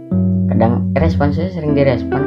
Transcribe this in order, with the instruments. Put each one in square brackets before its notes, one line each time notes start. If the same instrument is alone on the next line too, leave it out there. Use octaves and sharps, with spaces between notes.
[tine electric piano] G2 F#3